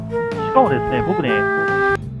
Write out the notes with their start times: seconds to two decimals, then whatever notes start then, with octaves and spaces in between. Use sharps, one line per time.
0.11 A#4
0.34 A#4
0.38 A4
0.57 G#4
1.27 G4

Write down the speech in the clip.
う、しかもですね、僕ね、